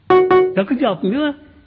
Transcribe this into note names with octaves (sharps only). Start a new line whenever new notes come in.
F#4
F#4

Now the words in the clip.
Yakıt yapmıyor.